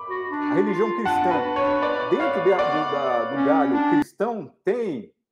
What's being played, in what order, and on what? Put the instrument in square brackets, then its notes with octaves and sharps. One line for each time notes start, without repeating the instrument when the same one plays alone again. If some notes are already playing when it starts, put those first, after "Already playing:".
Already playing: [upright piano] B5 D6
[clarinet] F#4
D4
F4
[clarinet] D4 [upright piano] F#5 A5
[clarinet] F#4
[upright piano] B4
[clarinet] D4
[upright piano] C#5
[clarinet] D4
[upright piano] B4 D5
C#5 F5
D5 F#5
[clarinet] C#4
D4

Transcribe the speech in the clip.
A religião cristã. Dentro de, do, da, do galho cristão tem